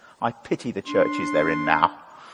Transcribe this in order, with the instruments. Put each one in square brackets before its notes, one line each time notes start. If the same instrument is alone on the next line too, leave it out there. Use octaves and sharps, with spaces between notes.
[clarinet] D4 [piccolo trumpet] C6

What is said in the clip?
I pity the churches they're in now.